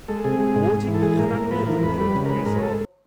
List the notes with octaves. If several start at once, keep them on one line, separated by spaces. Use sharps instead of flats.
G#3 A4
C3 G#4
G#3
G#2
G#2
E3
A4
G#3 G#4
A2 A#4
A2 A#4
F3 B4
E3 A#4
F2 B4
G3 B4
C#3
A#4
G#3 B4
G#2 A#4
A4